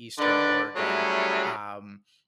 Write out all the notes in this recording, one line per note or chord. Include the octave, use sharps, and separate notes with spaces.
D3 D#3 D4 B4 D5
F#3 G3 A3 C#4 E4 G#4